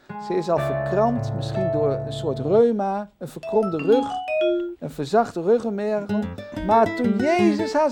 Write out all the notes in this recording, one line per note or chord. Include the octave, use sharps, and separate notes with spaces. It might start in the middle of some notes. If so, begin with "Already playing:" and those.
G#3
C#2 A3 D5 E5 A6
A2
A4 E5
E5
E6
C#4
G#5
F#5
D#5
F4
G#3
F2
D5
D#4
A4
E4
G3
F#4
G#3
A4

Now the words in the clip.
ze is al verkrampt, misschien door een soort reuma, een verkromde rug, een verzachte ruggenmergel. Maar toen Jezus haar